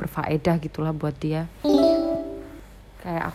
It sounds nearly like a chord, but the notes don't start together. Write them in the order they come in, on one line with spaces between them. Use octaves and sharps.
D4 G4 C#4 E5 E4